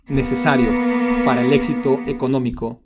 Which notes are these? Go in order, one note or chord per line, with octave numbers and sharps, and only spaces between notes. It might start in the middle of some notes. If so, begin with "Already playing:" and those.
A#3 B3